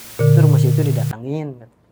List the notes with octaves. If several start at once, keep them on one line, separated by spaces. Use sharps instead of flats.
A#2 D3